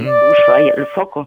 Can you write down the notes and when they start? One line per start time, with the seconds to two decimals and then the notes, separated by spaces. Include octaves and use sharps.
0.05 D5